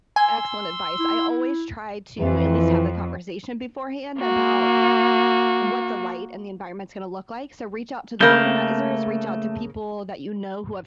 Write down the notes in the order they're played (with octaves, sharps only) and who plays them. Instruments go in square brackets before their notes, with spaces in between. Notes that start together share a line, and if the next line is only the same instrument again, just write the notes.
[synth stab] G#5 [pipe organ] C6 E6
[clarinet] E4
[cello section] F2 [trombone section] E3
[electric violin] A#3 F#4
[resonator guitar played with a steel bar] C#3 A#3 [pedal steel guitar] A3 G6